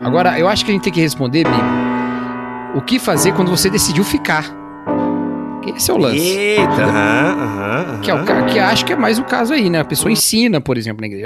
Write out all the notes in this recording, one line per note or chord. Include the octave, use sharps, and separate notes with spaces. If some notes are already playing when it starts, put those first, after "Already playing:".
Already playing: B2 B3 D#4
C2 B2 B3 D#4
G2 D#3 G#3 D4
G#2 F3 B3 D4
G1 G2 D3 G#3 D4
B1 B2 G3 C4 D#4
D#3 G#3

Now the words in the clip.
Agora, eu acho que a gente tem que responder, Bibo, o que fazer quando você decidiu ficar? Que esse é o lance. Eita, aham, aham, Que, é o que acho que é mais o caso aí, né? A pessoa ensina, por exemplo, na igreja.